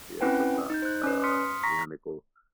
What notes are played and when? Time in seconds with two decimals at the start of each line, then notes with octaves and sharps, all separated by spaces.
0.21 C4 C#4 E4 B4 F#5 G5
0.70 D#4 G6
0.82 C5 F#6
1.03 C#4 B4
1.23 C6 D#6 F6 B6 C#7
1.63 A#5 C#6 A#6 B6